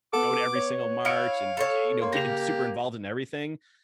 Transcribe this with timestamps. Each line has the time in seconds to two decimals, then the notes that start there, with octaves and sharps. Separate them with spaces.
0.13 B3 A4 F#5 D6
0.56 C#5
1.05 E4 F5 F6 C#7 D7
1.57 A4 C5 C#5
2.01 A#3 C#5 C6
2.13 C#3 G4 A#6 F7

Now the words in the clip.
go to every single march and you know get super involved in everything